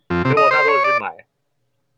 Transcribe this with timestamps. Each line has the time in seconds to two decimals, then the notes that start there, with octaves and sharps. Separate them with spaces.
0.10 F2
0.25 C3
0.37 D#5
0.51 C5
0.68 C#5
0.84 D5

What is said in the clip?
所以我那时候就去买，